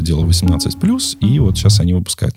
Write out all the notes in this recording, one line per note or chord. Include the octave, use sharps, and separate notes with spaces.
F2
C#4
G3
D#1
G#2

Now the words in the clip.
дело 18+, и вот сейчас они выпускают.